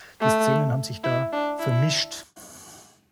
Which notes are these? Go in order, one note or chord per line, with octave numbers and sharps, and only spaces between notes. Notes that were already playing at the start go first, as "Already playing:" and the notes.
A3
E4
D4
E4